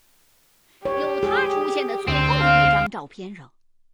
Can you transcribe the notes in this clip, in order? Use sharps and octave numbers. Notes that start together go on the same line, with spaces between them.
G4 C#5
G#4
D2 C4
F5